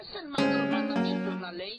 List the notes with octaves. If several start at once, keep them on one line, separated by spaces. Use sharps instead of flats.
D2 A2 G3 G#3 C4 C#4
A3 D4 G5
F#3 A#3